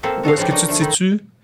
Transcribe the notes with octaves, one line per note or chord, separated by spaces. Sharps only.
A#3 C4 A4 C5 E5
F#4 A4 D#5 F5
C#3 F3 B3 D#4 G4
D4 D#4 F#4 A#4 D#5
D3 F3 A3
D#3 D#4 E4